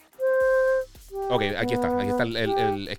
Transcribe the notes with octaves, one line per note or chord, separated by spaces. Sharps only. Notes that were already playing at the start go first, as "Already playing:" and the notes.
C5
G4
B3
G4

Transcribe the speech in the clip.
Ok, aquí está. Aquí está el. es